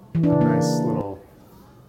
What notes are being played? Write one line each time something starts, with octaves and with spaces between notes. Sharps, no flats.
E3
D4
C#3
A#3